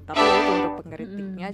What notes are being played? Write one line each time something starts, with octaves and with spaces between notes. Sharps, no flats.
B3 D4 G4 E5